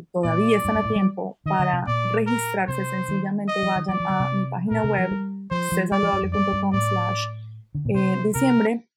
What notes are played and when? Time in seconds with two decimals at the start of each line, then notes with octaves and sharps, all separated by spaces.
0.24 A#2 D5
0.65 G2
0.75 G2
0.85 A2
0.96 G3
1.46 D#3 D#5
1.59 D3
1.73 C3
1.87 A#2 D5
2.27 A#4
2.68 C3 C5
3.08 D#3
3.48 D#5
3.63 F3
3.76 D#3
3.89 F3 D5
4.00 F3
4.10 D3
4.20 C3
4.70 A#2 A#4
4.84 C3
4.98 F3
5.11 G3
5.51 F3 C5
5.72 F3
5.92 G3 D5
6.03 F3
6.13 G2
6.22 F2
6.33 G2 D5
6.53 G2
6.73 A2 D5
7.75 D3
7.85 A#2
7.95 C3 C5
8.35 C3 A#4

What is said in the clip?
todavía están a tiempo para registrarse. Sencillamente vayan a mi página web, cesaludable.com slash eh, diciembre